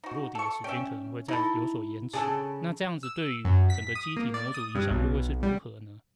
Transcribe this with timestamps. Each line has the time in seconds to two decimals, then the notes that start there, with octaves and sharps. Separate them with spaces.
0.04 D#4 F#4
0.35 A4 C#6
0.64 C#4 E5 G5
1.28 D#4 E4 A4
2.13 C#3 D4 G#4 A4
3.03 E6
3.45 F#2
3.70 B6
3.95 D#6
4.16 A#3
4.34 D5
4.54 D#6
4.75 G2
4.90 B1
5.43 G3